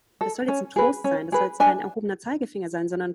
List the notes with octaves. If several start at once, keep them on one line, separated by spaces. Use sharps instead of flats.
A4
C#4
G#4 B4
C#4
G#4 B4
D4 G#5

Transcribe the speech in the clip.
das soll jetzt ein Trost sein, das soll jetzt kein erhobener Zeigefinger sein, sondern ein